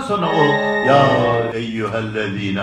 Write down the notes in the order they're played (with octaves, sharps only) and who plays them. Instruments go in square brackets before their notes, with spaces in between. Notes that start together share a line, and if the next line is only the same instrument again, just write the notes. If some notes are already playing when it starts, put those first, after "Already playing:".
[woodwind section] G3 C#5 D#5 [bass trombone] G#3 [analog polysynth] A5 A#6
[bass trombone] B1 [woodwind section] A#2